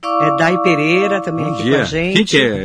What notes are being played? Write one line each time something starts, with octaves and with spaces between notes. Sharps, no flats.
E4 D5 F5 C#6 D6 E6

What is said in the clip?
É, Dai Pereira também Bom aqui dia. com a gente. Quem que é?